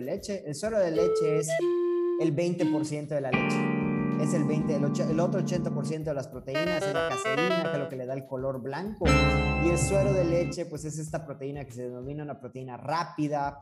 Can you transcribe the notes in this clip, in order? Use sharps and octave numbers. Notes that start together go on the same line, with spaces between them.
A4
E5
F4
D#4
D3 F#3 G#3 A#3 G4
D#4
D#4
G3
E3
G4
A3
B3
E4
E3
C#2 D3 C4 C6 E6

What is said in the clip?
leche. El suero de leche es el 20% de la leche es el 20, el, el otro 80% de las proteínas es la caseína, que es lo que le da el color blanco. Y el suero de leche, pues es esta proteína que se denomina una proteína rápida,